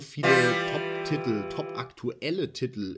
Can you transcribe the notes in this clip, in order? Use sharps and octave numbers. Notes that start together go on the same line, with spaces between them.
E3 G3 F4